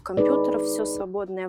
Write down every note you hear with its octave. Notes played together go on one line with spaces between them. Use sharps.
D#4 G#4 B4 D5